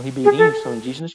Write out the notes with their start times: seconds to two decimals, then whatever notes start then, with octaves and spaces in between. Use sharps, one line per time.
0.24 G#4
0.38 A4